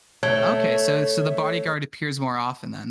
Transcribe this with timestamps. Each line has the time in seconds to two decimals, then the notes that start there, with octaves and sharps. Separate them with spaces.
0.23 A3 C#5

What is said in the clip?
Okay, so so the bodyguard appears more often then.